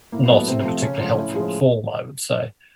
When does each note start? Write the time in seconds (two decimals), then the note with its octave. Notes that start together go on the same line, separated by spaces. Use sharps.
0.12 A2 A#3
0.29 F#3 A3 B3
0.48 C3 C4
0.64 F3 A3
0.82 C#3 C#4
1.00 F3 A3
1.17 A2
1.34 F3 G#3